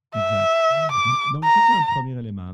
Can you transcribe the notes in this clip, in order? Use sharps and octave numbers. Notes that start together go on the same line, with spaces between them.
E5
D6
A#5